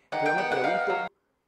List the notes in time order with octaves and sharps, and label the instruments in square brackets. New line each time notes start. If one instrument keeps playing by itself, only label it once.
[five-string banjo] D#3 [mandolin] F#5
[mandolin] G5
[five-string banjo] B3 [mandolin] F#5
[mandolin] F#5
[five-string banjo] D#4 [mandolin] F5
[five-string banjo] F#3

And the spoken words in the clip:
Pero yo me pregunto,